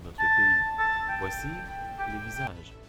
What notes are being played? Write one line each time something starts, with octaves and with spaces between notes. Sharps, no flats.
A5
A5
G5
G5